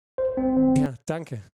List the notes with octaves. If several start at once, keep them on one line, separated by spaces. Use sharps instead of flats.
G#1 C5
G#1 C4
D#3 C4